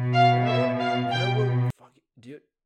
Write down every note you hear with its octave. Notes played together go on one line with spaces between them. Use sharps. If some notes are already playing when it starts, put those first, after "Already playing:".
Already playing: B2
F5
E5
F5
B2 G5